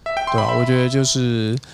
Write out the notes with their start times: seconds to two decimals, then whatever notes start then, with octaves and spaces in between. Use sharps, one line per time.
0.06 E5
0.17 G5
0.27 C6
0.38 B5
0.49 E5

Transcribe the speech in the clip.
对啊，我觉得就是